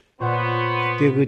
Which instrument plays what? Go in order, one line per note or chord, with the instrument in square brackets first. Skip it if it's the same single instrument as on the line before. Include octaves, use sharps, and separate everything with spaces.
[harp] A#2 F#5 [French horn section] B3 [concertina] C5 C#5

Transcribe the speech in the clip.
그때 그